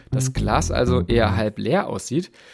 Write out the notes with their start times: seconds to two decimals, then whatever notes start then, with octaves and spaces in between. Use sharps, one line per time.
0.13 C3
0.36 G#1
0.51 E1
0.87 F2
1.10 G#1
1.22 F#2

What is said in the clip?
das Glas also eher halb leer aussieht,